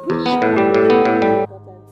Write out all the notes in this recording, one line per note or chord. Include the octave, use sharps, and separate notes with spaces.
E2
B3
A2 B4
G3 G4
A4
A2 G4
B3 A4
A2
G3